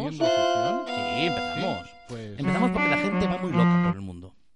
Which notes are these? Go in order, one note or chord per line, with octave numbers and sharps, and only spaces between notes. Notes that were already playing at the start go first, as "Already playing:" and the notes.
E4 F4 C5 E5 F#6
B3 F5
F#3
D4
F#3
F3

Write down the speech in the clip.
teniendo sección. Sí, empezamos. Sí, pues- Empezamos porque la gente va muy loca por el mundo.